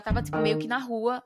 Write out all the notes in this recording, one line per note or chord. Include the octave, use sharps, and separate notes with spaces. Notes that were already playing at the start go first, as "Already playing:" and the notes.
D3
D#3